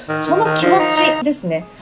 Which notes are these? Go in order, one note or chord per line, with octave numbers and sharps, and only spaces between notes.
D#3
D#3
D#3
F3
D#4
D#4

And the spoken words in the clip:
その気持ちですね。